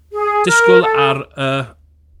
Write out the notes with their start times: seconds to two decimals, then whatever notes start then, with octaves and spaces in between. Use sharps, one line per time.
0.13 G#4
0.47 A#4
0.81 A4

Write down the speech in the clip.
disgwyl ar uh,